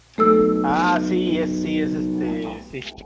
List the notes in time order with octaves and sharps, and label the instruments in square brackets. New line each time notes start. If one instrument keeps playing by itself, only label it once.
[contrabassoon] B1 [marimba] A3 A4 E6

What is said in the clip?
Ah, sí, es, sí, es este. Sí,